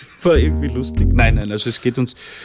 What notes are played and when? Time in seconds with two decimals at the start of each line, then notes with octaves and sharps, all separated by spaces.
0.35 D#2
0.97 F1 C2